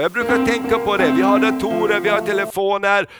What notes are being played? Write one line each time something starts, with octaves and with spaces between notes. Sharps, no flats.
A#3
D3 C4
D3 A#3
A3 C4
D3
F3
A3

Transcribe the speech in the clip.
Jag brukar tänka på det, vi har datorer, vi har telefoner.